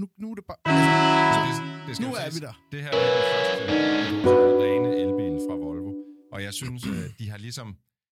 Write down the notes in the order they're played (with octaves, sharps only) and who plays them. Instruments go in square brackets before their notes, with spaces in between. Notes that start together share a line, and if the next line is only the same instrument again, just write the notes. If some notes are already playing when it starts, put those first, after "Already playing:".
[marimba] D#3 C#4 [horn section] F#3 E4
[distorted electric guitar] F#3 E4 [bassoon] C#4 [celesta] A#4 B4
[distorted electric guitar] G#2 C#4 [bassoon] D3 [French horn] D#4
[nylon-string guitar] D4 F#4 B4